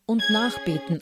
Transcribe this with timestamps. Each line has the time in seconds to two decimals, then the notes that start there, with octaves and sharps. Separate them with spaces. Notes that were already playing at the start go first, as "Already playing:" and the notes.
0.19 C#4 G#4 G#6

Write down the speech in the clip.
und Nachbeten